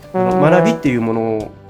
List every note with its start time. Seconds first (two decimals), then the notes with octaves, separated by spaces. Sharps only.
0.14 F#3
0.45 E3